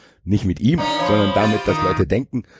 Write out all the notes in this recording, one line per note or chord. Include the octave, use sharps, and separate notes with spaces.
G2 C#4 D#4 A#5
F3 C#5 B5 C6
F4 G4 A6 D#7
D#3 D#6